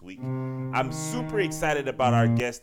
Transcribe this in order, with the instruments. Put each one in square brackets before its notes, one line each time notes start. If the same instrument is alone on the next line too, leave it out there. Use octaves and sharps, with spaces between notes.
[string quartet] C3
D#3
A#2